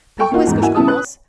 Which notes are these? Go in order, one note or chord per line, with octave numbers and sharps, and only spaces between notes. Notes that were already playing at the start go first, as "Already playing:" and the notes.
A4 G5 C#6
A#3 D#4 F4 F#4
E2 G#2
A#3 E4 F#4 G#5
C#3 B3 E4 A5 D#6
B4 F#6